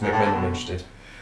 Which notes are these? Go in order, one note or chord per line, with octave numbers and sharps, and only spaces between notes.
G#2
A2
D3
B2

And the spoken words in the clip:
McManaman steht.